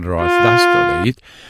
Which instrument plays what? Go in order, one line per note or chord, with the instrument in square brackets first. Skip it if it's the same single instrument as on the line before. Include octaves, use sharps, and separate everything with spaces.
[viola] F4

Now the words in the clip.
را از دست داده اید